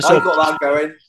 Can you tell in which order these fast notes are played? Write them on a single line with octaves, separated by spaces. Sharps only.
F6 E6 A#5 B5